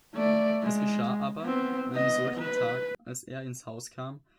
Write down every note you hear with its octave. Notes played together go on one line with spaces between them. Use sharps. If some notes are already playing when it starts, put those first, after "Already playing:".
A3 D5
G#3
B3 C4
B3 D#5
B4